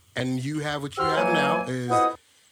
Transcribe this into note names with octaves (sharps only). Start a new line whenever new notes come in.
F#4 G4 C5 C6 E6 F6
F2 E3 F#3 A#3 C#5 G#5
F2 B2 E4 D#5 F#5 D#6